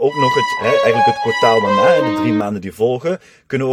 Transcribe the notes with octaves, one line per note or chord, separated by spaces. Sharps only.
B5
C#5
G#5
B5
C5
D#4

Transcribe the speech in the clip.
ook nog het, hè, eigenlijk het kwartaal daarna, de drie maanden die volgen, kunnen we